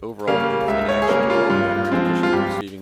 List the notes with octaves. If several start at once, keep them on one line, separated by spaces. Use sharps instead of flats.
C#3 G3 A#3 C#4 F5
C#2 E5
C#5
G#4
C#3 G3 A#3 C#4 A#4
F4
G2 F4
F3 G#3 C4
F4
G2 G4